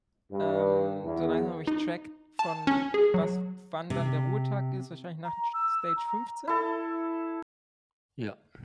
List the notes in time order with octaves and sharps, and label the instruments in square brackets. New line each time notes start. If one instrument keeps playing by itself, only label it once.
[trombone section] G2
E2
[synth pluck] D#4
A5
C#4
G#4
F#3
[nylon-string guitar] C3
[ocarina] A#5
E6
A#5
[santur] E4 A4